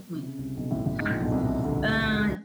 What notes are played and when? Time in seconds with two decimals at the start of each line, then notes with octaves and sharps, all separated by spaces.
0.14 C3
0.26 C#3
0.38 C2 C3
0.57 B1 B2
0.71 A1 A2
0.85 A1 A2
1.00 G#2
1.10 A#1 A#2
1.21 B1 B2
1.31 C2 C3
1.42 C2 C3
1.63 D2 D3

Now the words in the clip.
com ele. Uh,